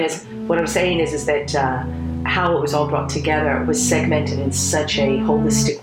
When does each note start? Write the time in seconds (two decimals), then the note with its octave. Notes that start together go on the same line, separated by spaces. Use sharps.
0.22 C#2 B2 A3
0.82 B3
1.40 E2 C#3 B3
2.58 E2 C#3 C#4
3.17 B3
3.76 F#2 C#3
4.94 C#2 C#3 A3